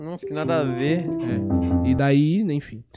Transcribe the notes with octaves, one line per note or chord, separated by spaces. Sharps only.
G4
C3
F4
E3
E4
G2
F2
F2